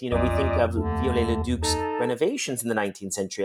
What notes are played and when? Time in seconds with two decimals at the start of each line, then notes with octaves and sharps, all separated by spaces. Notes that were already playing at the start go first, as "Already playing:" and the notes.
0.12 B1 F2 A#2 D5 D#5
0.35 D#2
0.77 D#2 D3 A3
1.63 D#4 A4